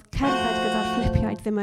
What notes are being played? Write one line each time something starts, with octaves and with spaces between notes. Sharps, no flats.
F3 A3 F#4 C5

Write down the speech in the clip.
cerdded gyda'r Philippiaid ddim